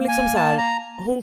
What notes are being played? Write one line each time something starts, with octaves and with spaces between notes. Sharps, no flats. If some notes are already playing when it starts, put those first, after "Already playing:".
Already playing: A#3
G#5
A5
A#5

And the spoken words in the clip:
liksom så här, hon